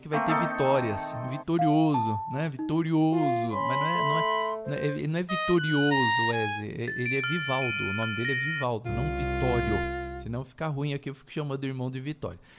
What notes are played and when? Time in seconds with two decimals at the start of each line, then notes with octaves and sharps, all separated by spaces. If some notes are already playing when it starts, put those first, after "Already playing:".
0.13 A3 A#3 C4
0.28 D#3 D#4 A4 A5
1.59 F5
1.94 A5
2.59 D#4
3.12 F4 F5
3.52 C#4 B5 C6
3.95 A3
4.64 C5
5.29 D#5
5.58 F#6
5.91 A#5
6.33 G#5
6.88 A6
7.06 D7
7.24 F6
7.62 D#7
8.03 F6
8.25 A#6
8.86 C2 F4